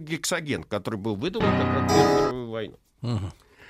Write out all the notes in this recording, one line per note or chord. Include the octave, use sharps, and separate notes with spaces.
G#1 F#2 B2 F#3 G3 D#5
D3 E4 G#4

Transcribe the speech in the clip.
гексоген, который был выдуман как раз в Первую мировую войну.